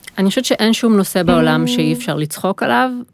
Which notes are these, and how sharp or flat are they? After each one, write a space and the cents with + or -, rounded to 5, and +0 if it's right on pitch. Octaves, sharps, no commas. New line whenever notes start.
B3 -10